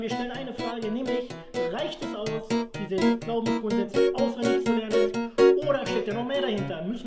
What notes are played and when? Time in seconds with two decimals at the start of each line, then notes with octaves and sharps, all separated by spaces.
0.10 B3 E4 B4
0.34 E3
0.58 B3 E4 B4
0.82 E3
1.06 B3 E4 B4
1.30 E3
1.54 B3 E4 B4
1.79 D#3
2.02 A#3 E4
2.26 D#3
2.50 A#3 E4
2.74 D#3
2.98 A#3 E4
3.22 D#3
3.46 A#3 E4
3.70 A#3
3.94 C#4 F#4 A#4 C#5
4.18 A#3
4.42 C#4 F#4 A#4 C#5
4.66 A#3
4.91 C#4 F#4 A#4 C#5
5.14 A#3
5.38 C#4 F#4 A#4 C#5
5.62 C#3
5.86 F#3 B3
6.11 C#3
6.34 F#3 B3
6.58 C#3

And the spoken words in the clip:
wir stellen eine Frage, nämlich, reicht es aus, die sechs Glaubensgrundsätze auswendig zu lernen oder steckt da noch mehr dahinter? Müssen